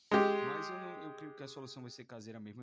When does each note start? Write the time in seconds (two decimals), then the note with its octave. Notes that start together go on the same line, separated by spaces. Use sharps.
0.11 G#3 G4